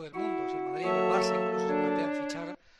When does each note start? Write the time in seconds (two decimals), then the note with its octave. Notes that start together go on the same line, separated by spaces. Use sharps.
0.15 E4 F#4 F#5
0.84 F#3 A#3 A4 C#5 E5
1.70 D4 C#5